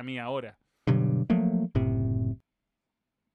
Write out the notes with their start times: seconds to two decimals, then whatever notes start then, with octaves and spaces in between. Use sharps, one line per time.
0.87 G2 B2 D3 F#3
1.30 F3 F#3 A3 A#3
1.75 F#1 A2 C3